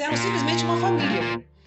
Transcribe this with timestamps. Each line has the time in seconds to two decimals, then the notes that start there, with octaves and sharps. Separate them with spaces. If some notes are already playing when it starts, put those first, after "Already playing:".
0.12 A#2
1.00 G2
1.11 A#2
1.21 A#2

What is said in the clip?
eram simplesmente uma família.